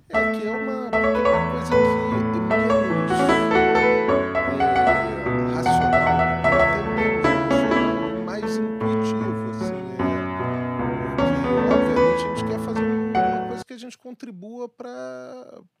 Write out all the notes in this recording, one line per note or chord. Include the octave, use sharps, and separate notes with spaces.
A3 E5
A3
A3 E5
C#5
B4
C#5
E2
A2 B4
A2
A3 E5
C#5
E3
F#4
C#4
A3 E4
A4
F#4
A3
A4
B4
F#2 C#5
E5
F#2
F#5
F#5
C#2 E5
B2
E2 F#5
F#5
E5
E2 F#5
E5
C#2 E5
C#5
E5
A3
A4
C#3 E4
C#4
A3
E4
C#4
A3
A3
A2
A2
F#3
F#2
B2
C#2
E2 C#4
B3
A3
C#4
E3 B4
A2
A3
F#3 F#5